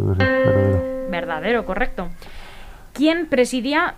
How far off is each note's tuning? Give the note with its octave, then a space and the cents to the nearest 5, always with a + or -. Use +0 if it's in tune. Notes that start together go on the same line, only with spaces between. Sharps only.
C4 +0